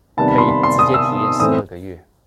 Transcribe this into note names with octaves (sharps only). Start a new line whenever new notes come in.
C3 D#3 G3 B3 A5
B5
C6
B5
C6
D#6
E6
A2 E3 A3 C4 D#6